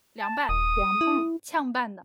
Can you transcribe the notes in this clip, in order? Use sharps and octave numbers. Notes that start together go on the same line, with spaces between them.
A5
D#1 D#6
E4